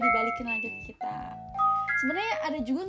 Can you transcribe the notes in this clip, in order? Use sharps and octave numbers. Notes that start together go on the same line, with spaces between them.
F5 E6 C7 C#7
E7
F#5
G5 D#6
F6 G#6 B6 C7
D#5